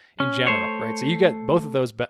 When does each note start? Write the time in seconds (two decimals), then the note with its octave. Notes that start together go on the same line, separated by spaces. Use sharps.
0.20 C#4
0.47 A3 C5 C#5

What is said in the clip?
in general right? So you get both of those